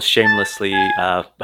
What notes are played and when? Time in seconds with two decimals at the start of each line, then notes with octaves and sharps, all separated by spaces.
0.25 A5
0.73 G#5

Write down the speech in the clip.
shamelessly uh,